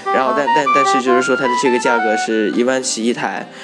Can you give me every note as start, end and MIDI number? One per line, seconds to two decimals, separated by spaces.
0.06 0.22 67
0.25 0.41 57
0.47 0.59 82
0.66 0.84 86
0.84 0.99 67
1.07 1.20 65
1.20 1.42 89
1.44 1.61 83
1.65 1.81 81
1.84 1.98 70
1.98 2.25 78
2.30 2.51 90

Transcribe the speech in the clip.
然后但但但是就是说它的这个价格是一万起一台，